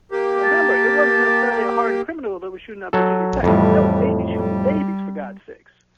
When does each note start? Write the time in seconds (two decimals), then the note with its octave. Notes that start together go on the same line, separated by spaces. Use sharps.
0.11 A#3 G4
0.44 A5
2.93 F#3 A4
3.43 F2 A2 E3 G3
4.36 G3